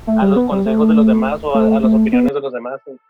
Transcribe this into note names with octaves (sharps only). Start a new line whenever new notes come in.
A3
G3
B3
G3
A3
A3
A3
B3